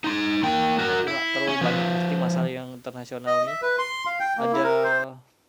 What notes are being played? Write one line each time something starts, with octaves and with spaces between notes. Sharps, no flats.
D#4 C6
A#3 G5
F#4 A#4
E4
C#4
F3 B4
D#5
E5
B4
C6
F5
G5
A#3
E4
A#4
C5